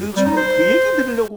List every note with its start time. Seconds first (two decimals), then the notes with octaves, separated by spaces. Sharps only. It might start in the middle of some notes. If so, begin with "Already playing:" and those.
0.16 G3
0.26 D#4
0.37 C5